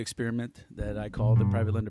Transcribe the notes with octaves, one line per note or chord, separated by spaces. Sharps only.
D4
F#3
A#2
G2